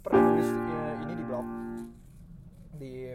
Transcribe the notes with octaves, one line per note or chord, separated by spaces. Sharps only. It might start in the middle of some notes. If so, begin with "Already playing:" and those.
A#2 D4 G4 G#5